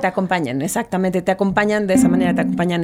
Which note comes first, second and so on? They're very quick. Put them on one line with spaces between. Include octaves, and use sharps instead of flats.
C4 A#3 F#3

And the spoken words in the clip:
te acompañen, exactamente. Te acompañan de esa manera, te acompañan